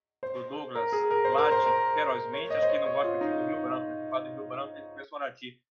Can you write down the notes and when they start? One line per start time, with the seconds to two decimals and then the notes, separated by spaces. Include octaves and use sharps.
0.23 C5
0.75 A#4
0.92 G#4
1.10 A#4
1.25 C5
1.38 A#4
1.52 C5
1.66 A#4
2.33 C#5
2.50 D#5
2.62 C5
2.69 C#5
2.86 C#5
3.04 F4
3.21 D#4